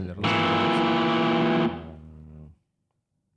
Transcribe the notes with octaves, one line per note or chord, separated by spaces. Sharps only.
A#2 E3